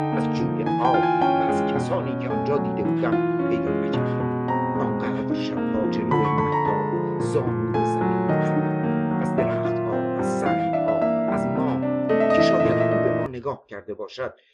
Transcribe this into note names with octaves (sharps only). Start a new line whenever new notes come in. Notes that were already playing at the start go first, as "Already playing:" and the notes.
Already playing: D3 D#4 G5
A#3
F3
E3 G#5
G5
F4
G#5
C#4 G5
G#3
B2
C#4
A3 G#5
F#3
E3
F4
C#4
G#3
B2
B2
C4 A#5
G#3
C3
D#4
A#3
F3
D3 B5
C#6
D3 B5
A#5
G#3 A5
F3
A#2
A#2
A3 G#5
F#3
D#3 D#5
D#4
A#3
F#3
A#2 E5
F4
C4
G3
E3 F5
F5
D4 E5
E5
A#3 E5
G3
C3
D4
A3 D#5
E5
D#5
E3 E5
D#5
A#2 E5
D#5
E5
D4 D#5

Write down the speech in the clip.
از جوی آب و از کسانی که آنجا دیده بودم پیدا نکردم آنقدر شبها جلو محتاب زانو به زمین زدم از درختها از سنگها از ماه که شاید او به ما نگاه کرده باشد